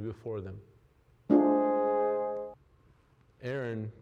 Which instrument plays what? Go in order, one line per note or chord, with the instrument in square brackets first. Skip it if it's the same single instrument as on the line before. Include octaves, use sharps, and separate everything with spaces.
[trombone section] G#3 G#4 C5 [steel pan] A3 D4 F4